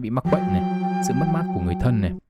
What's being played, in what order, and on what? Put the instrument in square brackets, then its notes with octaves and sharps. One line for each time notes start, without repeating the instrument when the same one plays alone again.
[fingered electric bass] F3 F#3 [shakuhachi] G5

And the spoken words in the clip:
bị mắc bệnh này, sự mất mát của người thân này